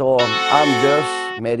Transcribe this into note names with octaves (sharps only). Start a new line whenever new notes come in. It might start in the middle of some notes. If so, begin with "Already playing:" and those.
A3 C4 F#4 A4